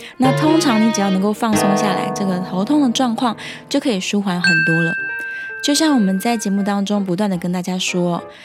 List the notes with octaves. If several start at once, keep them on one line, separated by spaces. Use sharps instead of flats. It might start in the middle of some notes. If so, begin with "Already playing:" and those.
D3 F4 C#5 F5
F4 G#4 D#5
D#4
D#3 A3 B3
G6 E7